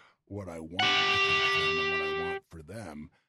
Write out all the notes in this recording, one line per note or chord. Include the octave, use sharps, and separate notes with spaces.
G4 F#5